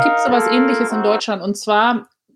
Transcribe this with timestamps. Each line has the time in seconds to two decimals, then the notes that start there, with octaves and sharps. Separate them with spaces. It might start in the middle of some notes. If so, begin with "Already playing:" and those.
Already playing: D#4 A#4 F5
0.26 A#3 F4 A4
0.88 C4 D#4 F#4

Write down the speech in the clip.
gibt sowas ähnliches in Deutschland und zwar